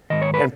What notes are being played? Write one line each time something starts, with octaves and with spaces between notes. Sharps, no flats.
G#2 D#3 D#5
C#5
B4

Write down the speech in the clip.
and